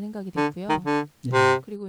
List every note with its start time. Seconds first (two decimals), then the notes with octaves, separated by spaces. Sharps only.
0.37 D3
0.69 D#3
0.85 D3
1.33 C3